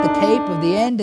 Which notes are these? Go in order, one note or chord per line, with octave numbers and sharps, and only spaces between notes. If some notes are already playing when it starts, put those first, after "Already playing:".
Already playing: D4 D#4